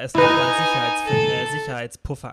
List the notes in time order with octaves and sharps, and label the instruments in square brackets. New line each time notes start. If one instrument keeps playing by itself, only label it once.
[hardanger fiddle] D#4 G#5 [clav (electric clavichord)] E4 B4
[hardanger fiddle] A4